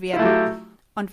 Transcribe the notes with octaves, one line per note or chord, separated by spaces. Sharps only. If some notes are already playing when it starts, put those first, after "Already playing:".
F#3 A3 E4 F4 G4